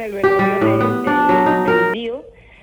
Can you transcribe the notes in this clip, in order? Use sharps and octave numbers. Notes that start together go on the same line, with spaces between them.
G4
G3
A2
B3
D4
F#3
D#4
A#4